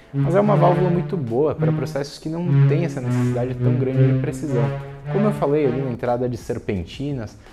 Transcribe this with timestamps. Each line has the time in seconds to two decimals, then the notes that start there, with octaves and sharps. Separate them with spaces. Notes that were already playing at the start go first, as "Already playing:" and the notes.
0.12 C#3
0.42 D3
1.57 D#3
2.44 C#3
3.01 B2
3.58 B2
3.88 C3
4.46 C#3
5.03 D3
5.60 D#3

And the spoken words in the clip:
Mas é uma válvula muito boa para processos que não têm essa necessidade tão grande de precisão. Como eu falei ali na entrada de serpentinas,